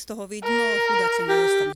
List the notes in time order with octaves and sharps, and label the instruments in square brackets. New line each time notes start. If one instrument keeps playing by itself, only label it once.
[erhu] A#4
[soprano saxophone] G4